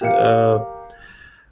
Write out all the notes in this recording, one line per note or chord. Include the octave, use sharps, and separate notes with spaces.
G4 A#4 F5 C#7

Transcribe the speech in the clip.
uh,